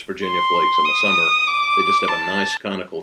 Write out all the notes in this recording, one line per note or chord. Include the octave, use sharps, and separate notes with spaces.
C6
D#6
D6
A5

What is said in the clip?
Virginia flakes in the summer. They just have a nice conical